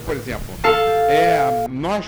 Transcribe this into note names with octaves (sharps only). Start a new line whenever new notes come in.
A4 F5 A5